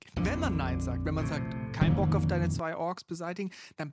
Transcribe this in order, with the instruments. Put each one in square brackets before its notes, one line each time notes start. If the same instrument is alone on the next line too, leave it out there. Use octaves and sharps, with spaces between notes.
[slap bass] A#1 F2 D3
A2 C3
F2 A#2 D#3 E3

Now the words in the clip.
wenn man Nein sagt, wenn man sagt, kein Bock auf deine zwei Orks beseitigen, dann